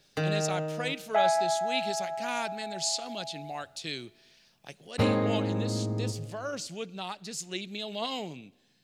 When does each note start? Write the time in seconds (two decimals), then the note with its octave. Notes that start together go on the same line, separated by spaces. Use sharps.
0.17 D#3
1.15 E5 G#5
4.99 A2 G#3 A#3 C4 D#4